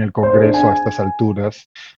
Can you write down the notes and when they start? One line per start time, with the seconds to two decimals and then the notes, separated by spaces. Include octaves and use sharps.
0.23 C5
0.33 G#4
0.44 D4
0.54 G#5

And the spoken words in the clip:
el Congreso a estas alturas,